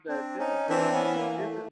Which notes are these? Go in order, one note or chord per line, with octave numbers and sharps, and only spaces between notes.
C4 D4
C#4 D#4
E3 C4 D4
B3 C#4
B3
A#3
A3
A3